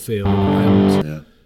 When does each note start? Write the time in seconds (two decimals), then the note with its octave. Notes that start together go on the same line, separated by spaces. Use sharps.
0.25 G2
0.47 D3
0.69 G2